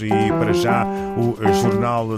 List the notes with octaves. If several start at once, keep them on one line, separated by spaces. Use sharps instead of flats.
G3 G4
E3 E4
F3 F4
G3 G4
G3 G4
G3 G4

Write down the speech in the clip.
e para já o Jornal